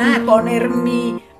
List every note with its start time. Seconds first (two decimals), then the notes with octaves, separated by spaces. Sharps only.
0.03 A#3
0.37 F3
0.70 F3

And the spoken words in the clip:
descomponer mi,